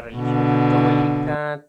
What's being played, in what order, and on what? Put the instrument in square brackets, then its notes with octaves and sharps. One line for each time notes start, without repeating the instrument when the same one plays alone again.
[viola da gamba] B2 D3